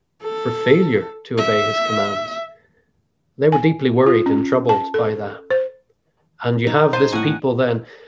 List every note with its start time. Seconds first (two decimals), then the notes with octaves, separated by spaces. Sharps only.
0.23 A4
1.38 E5
3.52 G#5
4.06 F4
4.26 C#4
4.69 A5
4.94 A4
5.51 C5
6.67 D#4
6.93 C5 G#5 A5
7.12 A2 F#5 G#5